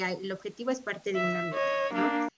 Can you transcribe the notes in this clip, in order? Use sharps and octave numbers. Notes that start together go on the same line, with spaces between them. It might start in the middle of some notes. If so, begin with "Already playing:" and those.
E5
C#5 D#5
A#3 D4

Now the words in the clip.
el objetivo es parte de una meta, ¿no?